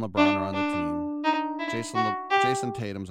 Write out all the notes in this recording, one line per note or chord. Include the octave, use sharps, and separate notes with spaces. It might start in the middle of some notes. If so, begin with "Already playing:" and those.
D4
D4
D#4
E4
F#4
G4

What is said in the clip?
LeBron are on the team. Jason Jayson Tatum's